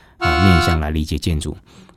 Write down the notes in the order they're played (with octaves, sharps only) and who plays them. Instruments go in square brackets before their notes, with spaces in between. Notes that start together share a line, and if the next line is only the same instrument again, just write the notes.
[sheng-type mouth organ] F4 F#5 C#6 E6 F6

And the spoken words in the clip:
呃面向来理解建筑，